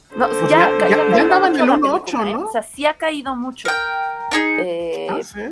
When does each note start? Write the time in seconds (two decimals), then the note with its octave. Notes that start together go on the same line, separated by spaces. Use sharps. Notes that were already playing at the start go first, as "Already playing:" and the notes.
0.15 D3 C5
3.65 A#4 G5
4.31 D4 D#4 G#4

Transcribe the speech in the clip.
No, pues ya, ya, ya, ya andaba en el 1.8, ¿no? O sea, sí ha caído mucho. Eh, ah, ¿sí?